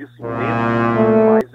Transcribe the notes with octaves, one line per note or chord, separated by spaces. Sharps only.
C2 A#2
A3